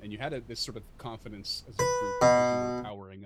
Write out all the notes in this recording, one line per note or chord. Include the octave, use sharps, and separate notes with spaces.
B4
B2